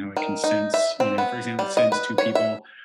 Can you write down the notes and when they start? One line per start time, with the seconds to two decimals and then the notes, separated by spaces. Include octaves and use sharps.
0.17 D#3
0.44 D#4
0.74 E5
1.00 C4
1.18 B3
1.59 G3
1.77 D#5
1.92 B4
2.18 C#5
2.35 E5